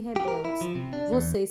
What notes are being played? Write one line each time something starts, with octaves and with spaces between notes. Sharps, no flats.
G4
A#4
E4
F3
C3
D4
E2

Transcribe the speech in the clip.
rebeldes, vocês